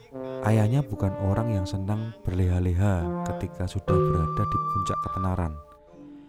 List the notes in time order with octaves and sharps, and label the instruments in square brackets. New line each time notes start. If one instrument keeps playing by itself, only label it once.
[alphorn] C3
D4
[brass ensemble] F3
[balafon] D#3 F#4 [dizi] D6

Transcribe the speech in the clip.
Ayahnya bukan orang yang senang berleha-leha ketika sudah berada di puncak ketenaran.